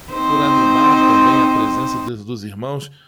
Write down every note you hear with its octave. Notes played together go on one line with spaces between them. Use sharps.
C4 D#4 C5